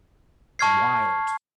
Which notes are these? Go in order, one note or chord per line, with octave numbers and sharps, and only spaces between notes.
A5 C#6 F6 G#6 C7